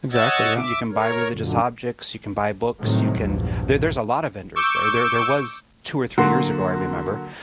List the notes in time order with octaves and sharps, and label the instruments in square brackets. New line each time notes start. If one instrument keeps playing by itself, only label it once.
[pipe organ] C#5 D#5 F#5 E6 G#6 A6
E5 D6
A#4 C#5
F#2 A#2 D3
[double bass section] A2 C3 D#3 F#3 G3
A#1 E2 G2
[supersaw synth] C#6 D6 E6 G6
[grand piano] D3 F#3 A#3 F#4 C6